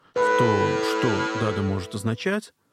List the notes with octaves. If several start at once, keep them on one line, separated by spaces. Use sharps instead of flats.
A2 B4